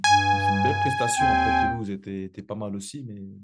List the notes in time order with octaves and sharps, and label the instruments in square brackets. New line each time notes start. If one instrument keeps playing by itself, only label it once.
[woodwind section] G2 [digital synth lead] G#5
[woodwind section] D#2 C4 G5